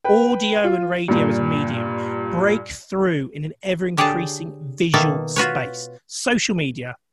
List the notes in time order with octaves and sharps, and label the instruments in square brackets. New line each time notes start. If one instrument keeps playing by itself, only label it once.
[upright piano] B4 G5
F4
G2 A#2
[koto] D3 G4 G#4 C#5 G5 A5
B2 D#3 A#3 A4 E5
F4 F#4 B4 C#5